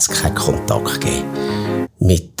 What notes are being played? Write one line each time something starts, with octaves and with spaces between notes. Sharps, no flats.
D#3 G3
G#2
F3 G#3
G#2
F3 G#3
C#3
F3 G#3
C#3
F3 G#3
G#2
F3 G#3 C4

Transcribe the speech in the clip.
es keinen Kontakt gegeben mit